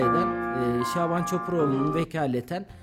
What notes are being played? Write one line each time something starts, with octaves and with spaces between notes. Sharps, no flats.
A#2 F3 D6
C6
D6
C3 D#3 G3 D#6
D6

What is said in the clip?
eden e, Şaban Çopuroğlu'nun vekaleten